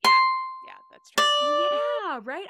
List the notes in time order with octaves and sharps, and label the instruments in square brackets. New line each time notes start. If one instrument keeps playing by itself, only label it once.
[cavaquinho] C6
D5